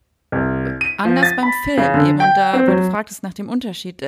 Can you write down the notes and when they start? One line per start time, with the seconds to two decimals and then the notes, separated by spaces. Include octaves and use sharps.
0.32 C2
0.81 D#7
1.05 F3
1.23 A6
1.43 B5
1.77 C#3
1.94 D3
2.20 G5
2.53 C4
2.68 F#3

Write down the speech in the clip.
Anders beim Film eben und da, weil du fragtest nach dem Unterschied.